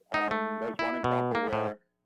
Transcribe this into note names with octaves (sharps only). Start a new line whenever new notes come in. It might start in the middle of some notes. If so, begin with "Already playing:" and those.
D#4
A3
E4
B2
A#3
A2